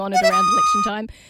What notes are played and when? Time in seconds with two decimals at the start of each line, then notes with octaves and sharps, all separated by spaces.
0.14 F#5
0.23 E5
0.32 D#6